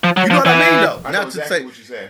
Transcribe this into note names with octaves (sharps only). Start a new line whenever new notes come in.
F3
F#3
F3
E3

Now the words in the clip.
You know what I mean though. I not exactly to what you're say saying.